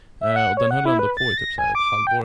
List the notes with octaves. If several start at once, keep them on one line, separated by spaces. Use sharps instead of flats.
E5
F#5
C#5
F#5
E4
B4
A6
A#6
G#5
D6
G5